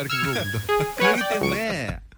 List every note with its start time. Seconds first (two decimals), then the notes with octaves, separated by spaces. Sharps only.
0.09 E6 F6 G#6 C#7
0.33 G#6
0.69 G#4
1.00 B4 C#5 F#5 G#5
1.18 D5 G5
1.41 C#2 C#6 D7